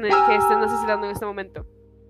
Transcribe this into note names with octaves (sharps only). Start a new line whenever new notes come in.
G4 G5 G#5 A#5 E6 F6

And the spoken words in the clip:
que estés necesitando en este momento.